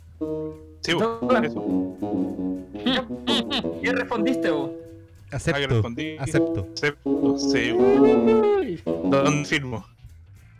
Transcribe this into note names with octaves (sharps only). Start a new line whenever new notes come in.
D#3
B2
A#2
G#2
F#2
G#2
F#2
G#2
F#2
G#2
B2
A#2
G#2
E2
F#2
E3
D#3
E3
C#3
D#3
C#3
C#3
B2
C#3
B2
A#2
E2
F#2
F#2